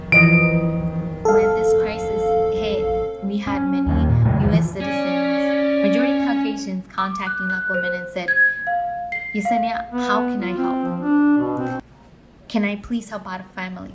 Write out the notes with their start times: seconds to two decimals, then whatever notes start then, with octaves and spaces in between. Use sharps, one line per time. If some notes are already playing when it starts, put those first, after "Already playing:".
0.12 E3 F3 D#5 D7
1.25 A4 F5
3.47 C#4
3.87 D#2 D#3 A#3
4.09 A#2
4.25 C#2 F#2 G#3 A3
4.42 E3 F3
4.80 C#4 D5
6.98 D6
7.27 F#6
7.50 F#6
7.74 C5
8.28 G#6
8.67 F5
9.12 C7
9.45 F5
9.92 B3
10.39 F4
10.57 C4
10.84 F3
11.00 D4
11.38 B2
11.58 C4